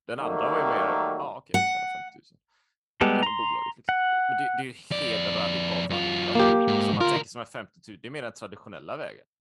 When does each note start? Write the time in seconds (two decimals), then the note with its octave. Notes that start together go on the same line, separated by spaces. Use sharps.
0.20 D#3 F#3 G3 A3 A#3
1.54 F#5
3.01 G3 G#3 B3 G4 A4
3.23 A#5 C6
3.89 F#5
4.91 F2 D5
5.90 F#2 F4
6.35 A#3 G4
6.68 G#2
7.01 D2 F4 A#4